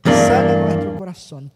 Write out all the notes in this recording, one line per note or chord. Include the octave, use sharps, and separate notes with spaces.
E2 G2 A#3 D4